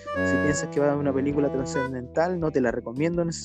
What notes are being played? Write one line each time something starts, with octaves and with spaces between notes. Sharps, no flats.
D5
F#2 C#5
E3
F#2
E3
B4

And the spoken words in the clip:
si piensas que va a haber una película trascendental, no te la recomiendo en ese